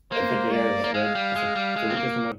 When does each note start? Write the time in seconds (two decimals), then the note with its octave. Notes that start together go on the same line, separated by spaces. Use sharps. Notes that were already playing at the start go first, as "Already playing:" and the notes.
0.12 A#3 C5
0.53 D5
0.84 A#3
0.93 G#3 F5
1.15 G3
1.36 G#3
1.55 G3
1.76 G#3
1.90 C4
1.97 A#3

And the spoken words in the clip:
Tú quieres ver, o sea, ¿Tú lo quieres tomar